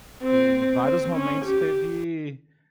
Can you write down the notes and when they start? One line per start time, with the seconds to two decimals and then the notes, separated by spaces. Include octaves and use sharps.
0.23 C4
0.84 C4
1.16 C#4
1.45 G4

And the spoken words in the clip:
Que em vários momentos teve